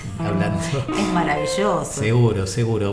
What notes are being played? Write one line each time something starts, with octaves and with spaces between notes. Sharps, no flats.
E3
D#4 F#4
C5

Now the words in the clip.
hablando. es maravilloso. Seguro, seguro.